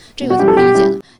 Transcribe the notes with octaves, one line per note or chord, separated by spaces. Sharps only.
B2
F#4
G3 C#4 E4 G4
A4
B2 G4
G3 C#4 E4